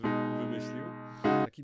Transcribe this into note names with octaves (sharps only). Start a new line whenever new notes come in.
B2 G#3 D#4
C#3 G#3 D#4 F#4